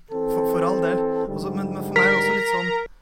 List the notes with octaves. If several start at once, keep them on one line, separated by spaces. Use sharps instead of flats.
E3 C4 A4
G#2 D3 G3
A#4 B6